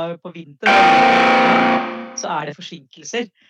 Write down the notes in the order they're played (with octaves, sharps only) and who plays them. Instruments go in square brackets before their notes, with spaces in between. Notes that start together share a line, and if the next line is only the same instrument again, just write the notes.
[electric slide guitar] A#3 C4 F4 C5 F5 G5